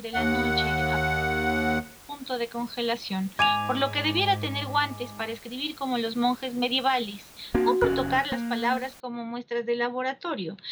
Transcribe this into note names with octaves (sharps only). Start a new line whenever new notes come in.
D#2 F#5
G#2 G#5 D6 G#6 D#7 F7
A#3 C4 D4 F#4
F1 E2 C#4 F#6
A#3